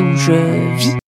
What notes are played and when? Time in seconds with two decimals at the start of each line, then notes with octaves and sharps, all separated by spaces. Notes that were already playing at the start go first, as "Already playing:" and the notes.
Already playing: C#3
0.50 B2